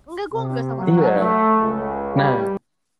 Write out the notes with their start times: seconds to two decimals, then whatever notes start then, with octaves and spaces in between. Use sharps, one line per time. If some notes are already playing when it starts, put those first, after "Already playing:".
0.33 C3
0.78 F#3
1.18 A3
1.60 C#2
2.14 G3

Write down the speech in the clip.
Enggak, gue enggak sama sekali. iya. Nah,